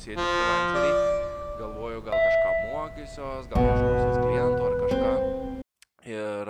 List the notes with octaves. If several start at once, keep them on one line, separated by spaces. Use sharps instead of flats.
F3
D5
E5
G#1 E2 B2 B4
C4